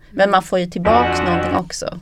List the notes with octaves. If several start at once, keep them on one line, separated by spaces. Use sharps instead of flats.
F2 D4 F#4 G#5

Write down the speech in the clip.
Men man får ju tillbaks någonting också.